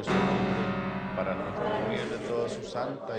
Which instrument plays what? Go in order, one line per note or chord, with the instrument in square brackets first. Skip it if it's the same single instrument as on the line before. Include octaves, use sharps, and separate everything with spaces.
[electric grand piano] B1 G#2 C#3 F#3 G3